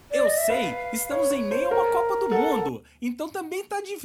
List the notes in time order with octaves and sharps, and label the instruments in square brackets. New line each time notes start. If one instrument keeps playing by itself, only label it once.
[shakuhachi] D5
D#5
E5
[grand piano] B4 [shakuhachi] F5
[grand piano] C#5
C#5
C5
A#4
[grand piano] A4 [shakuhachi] F#5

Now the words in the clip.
Eu sei, estamos em meio a uma Copa do Mundo, então também tá,